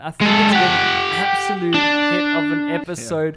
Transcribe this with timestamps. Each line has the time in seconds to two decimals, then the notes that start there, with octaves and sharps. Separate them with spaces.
0.22 G#3 A4
0.53 G4 F#5
1.74 D4